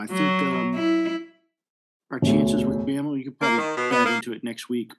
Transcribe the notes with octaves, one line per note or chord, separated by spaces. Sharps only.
F#3
E4
E1 D2
A#3
D#3
B2
B3
A#3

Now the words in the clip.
I think um, our chances with Bama, you could probably dive into it next week.